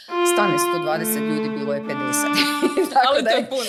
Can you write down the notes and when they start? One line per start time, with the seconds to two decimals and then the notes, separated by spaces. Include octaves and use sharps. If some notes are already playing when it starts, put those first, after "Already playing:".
0.11 F4
0.93 A3
1.88 D4